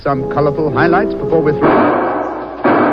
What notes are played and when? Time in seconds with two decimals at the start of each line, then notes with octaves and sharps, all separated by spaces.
0.09 E2 C#3 E3 G3 G#4
0.64 A#2 G3 C4 E4 G4
1.18 F#2 C#3 F3 A#3 G#4